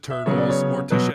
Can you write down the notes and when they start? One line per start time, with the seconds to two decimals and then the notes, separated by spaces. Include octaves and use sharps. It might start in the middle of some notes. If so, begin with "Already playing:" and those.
0.10 E5
0.26 C#3 F#3 B3 C#5
0.38 D5
0.50 C#5
0.90 B2 F#3 B4